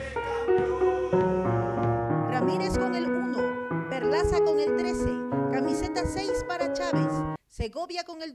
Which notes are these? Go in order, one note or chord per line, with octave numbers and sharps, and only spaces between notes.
A#4
F#4
F#4
F#3
A#2
A#2
D#3
F#3
B3
B3
B4
E3
G#4
G#4
B3
B3
C#3
D#4
B4
B4
C#4
D#3